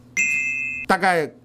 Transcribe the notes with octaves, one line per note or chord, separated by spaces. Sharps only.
C7 D#7 E7